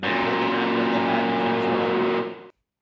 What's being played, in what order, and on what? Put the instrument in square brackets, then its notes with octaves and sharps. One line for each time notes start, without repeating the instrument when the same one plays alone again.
[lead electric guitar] F#2 A#2